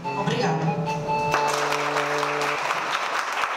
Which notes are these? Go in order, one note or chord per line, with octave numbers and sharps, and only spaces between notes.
C#3 A5
D3 G#5
A5
A5